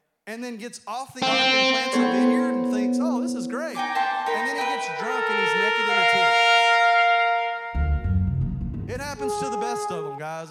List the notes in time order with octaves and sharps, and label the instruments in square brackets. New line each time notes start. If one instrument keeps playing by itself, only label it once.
[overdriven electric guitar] C4
[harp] B3 E4 A4 C5 C#5
[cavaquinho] D#4 G5 G#5 D6
C5 E5 G5 A5
D#4 A#4 G5 B5
B4 E5 G5
[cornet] A4 [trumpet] A#4
[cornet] F5
[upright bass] D2
F#2
C3
A#3
E3
G1
[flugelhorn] G#4